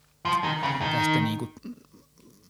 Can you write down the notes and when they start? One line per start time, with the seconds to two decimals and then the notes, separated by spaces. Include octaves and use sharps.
0.25 F3
0.44 D#3
0.63 C#3
0.82 D#3